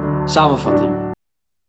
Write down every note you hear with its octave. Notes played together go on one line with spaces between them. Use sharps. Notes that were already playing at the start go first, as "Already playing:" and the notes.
Already playing: D2 D3 F#3 D4
A2 F#3 D4 F#4